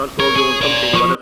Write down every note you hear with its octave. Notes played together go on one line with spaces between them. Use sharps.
A#4 C#5
G#4
A#4 D5
F3 C#6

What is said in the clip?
han så rundt omkring var det